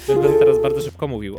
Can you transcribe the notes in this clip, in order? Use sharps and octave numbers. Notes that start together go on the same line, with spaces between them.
G#4
F4
A4